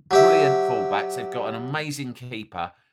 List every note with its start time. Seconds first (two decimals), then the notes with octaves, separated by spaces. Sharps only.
0.11 F#3 G4 E5